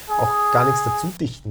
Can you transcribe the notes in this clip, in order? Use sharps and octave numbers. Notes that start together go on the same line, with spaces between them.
G#4